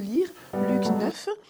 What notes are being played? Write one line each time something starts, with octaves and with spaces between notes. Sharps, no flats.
G3 B3
G3
F#3 A3